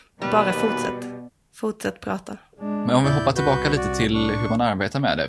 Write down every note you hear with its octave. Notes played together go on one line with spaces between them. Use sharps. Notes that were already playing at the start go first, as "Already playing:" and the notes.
D#2 B2 G3 B4
G#3 D4
E2 A#2 E4 D5 G6
C2 F#4 B4 G6
F#4 D5
D4 C#6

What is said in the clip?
Bara fortsätt. Fortsätt prata. Men om vi hoppar tillbaka lite till hur man arbetar med det.